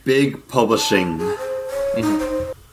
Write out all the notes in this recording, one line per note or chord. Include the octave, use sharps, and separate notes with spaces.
A5
G#4
C5
C#5
D#4
C5